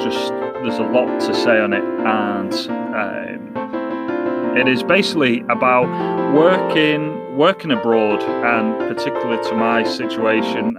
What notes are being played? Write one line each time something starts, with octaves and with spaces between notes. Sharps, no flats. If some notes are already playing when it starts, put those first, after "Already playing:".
Already playing: A#3 C4 D4 E4 G4 A#4
A#4 D5
A4 C5
A4 C5
A#3 D4
C4 E4
E4 G4
D4 F4
E4 G4
F4 A4
D4 F4
C4 E4
A#3 D4
C4 E4
A#3 D4
A#3 D4
A3 C4
C4 E4
C4 E4
D4 F4
C4 E4
A#3 D4
A3 C4
G3 A#3
G3
G3
G3
A3
G3
F3 A3
E4 G4
C4 E4
A4 C5
A#4 D5
A4 C5
A#4 D5
A4 C5
E4 G4
C4 E4
C4 E4
D4 F4
A#4 D5
A4 C5
A#4 D5
A4 C5
F4 A4
D4 F4
C4 E4
C4 E4
A3 C4
G3 A#3
D4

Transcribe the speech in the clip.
just there's a lot to say on it and um, it is basically about working working abroad and particularly to my situation